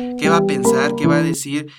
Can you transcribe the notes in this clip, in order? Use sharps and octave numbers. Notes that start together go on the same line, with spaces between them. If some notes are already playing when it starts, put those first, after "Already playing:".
Already playing: B3
G3
A#3 B5
E3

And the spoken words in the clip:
¿qué va a pensar? ¿Qué va a decir?